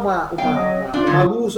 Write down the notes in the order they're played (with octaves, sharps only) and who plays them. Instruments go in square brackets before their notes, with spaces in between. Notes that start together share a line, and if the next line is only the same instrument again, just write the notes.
[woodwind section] F#3 B3 [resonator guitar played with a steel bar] F5 G5
[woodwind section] F#3 D#5
[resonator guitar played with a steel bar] D4 [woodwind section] F4
[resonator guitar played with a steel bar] A#2 D3 F#3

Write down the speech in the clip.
uma, uma, uma, uma luz,